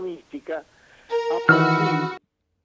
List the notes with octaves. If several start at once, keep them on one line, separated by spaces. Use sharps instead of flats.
A#4
D#3 E3 F#4 B5 E6 F6